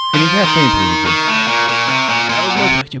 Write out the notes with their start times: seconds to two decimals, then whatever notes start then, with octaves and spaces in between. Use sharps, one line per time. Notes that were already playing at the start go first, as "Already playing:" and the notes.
Already playing: C6
0.14 F3
0.44 D#3
1.06 D#3 C#6
1.27 A2
1.47 A#2
1.68 A#2
1.88 C3
2.09 A#2
2.29 A#2 C6
2.50 F#5
2.57 A#2
2.61 C3